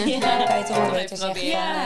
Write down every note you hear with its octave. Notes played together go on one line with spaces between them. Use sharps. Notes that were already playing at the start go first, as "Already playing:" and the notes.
B3 G#4 F5
F5 A5
C3 F#3 G#3 A#3